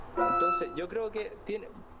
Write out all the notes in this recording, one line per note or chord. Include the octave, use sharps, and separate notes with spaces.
F4 C5 F5 E6